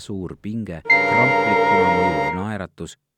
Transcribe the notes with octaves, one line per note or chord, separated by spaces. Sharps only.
G2 C#3 A#4 A#5 C7